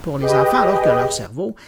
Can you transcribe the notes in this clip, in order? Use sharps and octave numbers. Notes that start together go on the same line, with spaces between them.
G4 G#4 B4 D#5 G5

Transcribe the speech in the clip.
pour les enfants alors que leur cerveau